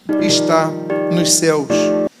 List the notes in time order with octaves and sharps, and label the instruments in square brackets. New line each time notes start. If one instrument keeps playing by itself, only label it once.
[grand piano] G3 [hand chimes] D#4 G4 D5
[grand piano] F3
D#3 G3
[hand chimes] D#4 G4 D5
[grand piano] F3 A3 [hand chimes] D#4 G4 D5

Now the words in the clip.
está nos céus,